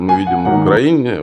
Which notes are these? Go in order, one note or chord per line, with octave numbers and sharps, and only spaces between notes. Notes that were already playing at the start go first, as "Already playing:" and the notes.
G#5
F#5
G#2 D#3 F#3 A#3 F#5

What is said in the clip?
мы видим в Украине,